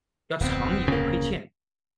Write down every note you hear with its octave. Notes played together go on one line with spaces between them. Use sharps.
D1 F2 B3 C4
C#3 A#3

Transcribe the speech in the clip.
要常以为亏欠，